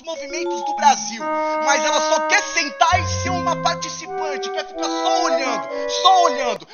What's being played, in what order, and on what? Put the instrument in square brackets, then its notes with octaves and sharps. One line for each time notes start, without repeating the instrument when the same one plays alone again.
[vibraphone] C#5
F4
A5
G#5
A3
[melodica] D#4
C#5
[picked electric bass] F#2 [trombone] C5
[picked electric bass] E3 C4
[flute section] G4 F#5
E4 B4 E5 G5
C#4 C#5 C6 C#6
B4 D5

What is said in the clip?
movimentos do Brasil, mas ela só quer sentar e ser uma participante, quer ficar só olhando, só olhando.